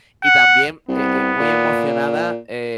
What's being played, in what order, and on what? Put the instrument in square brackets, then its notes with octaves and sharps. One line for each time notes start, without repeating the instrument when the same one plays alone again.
[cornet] F#5
[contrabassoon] C2 [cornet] B3
[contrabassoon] A#2